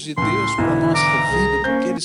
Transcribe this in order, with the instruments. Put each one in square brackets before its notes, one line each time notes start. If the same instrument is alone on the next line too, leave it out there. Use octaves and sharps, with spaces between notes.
[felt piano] C#2 A2 [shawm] C6
[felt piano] B1 G#2 [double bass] D3 E3 [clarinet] E4
[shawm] A#5 [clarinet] D6
[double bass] C2 D#3 [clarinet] G#4
[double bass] A#3 C#4 [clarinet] C5 [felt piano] G6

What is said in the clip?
de Deus para a nossa vida, porque eles